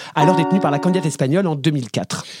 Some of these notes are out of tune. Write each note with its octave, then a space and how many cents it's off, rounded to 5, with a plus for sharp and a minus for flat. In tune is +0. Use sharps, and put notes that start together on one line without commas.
C#4 +40 F#4 +0 A#5 -20